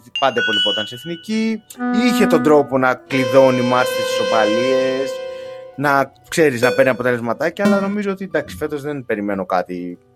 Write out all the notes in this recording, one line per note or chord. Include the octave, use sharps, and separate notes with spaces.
F7
F#6
F#7
B3
B4 C5
B4
G#3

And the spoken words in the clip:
πάντα πολύ ποτέ σε εθνική. Είχε τον τρόπο να κλειδώνει μάτς στις ισοπαλίε να ξέρεις να παίρνει αποτελεσματάκια, αλλά νομίζω ότι εντάξει, φέτος δεν περιμένω κάτι